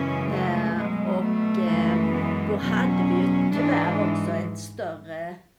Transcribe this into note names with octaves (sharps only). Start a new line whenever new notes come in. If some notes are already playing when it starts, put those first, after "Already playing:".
Already playing: F#2 C#3 E3 G#3 C#4
A3
B2 F#3 G#3
A3
F#2 E3 G#3
B3
E2 B2 F#3 C#4
G#2 E3 G#3 D4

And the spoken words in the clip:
Eh, och eh, då hade vi ju tyvärr också Mm. ett större